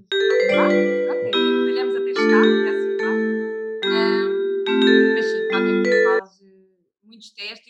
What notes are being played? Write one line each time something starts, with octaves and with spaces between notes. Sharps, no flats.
G4
A4
B4
C5
G3 D4 F4 D5
B4
B3 E4 G4
A3 D4 F4 A4
A4
G4
A3 E4 A4
G3 B3 F4 G4
A3 C4 F4 G4
G4
A4
G3 B3 F4
B4
A4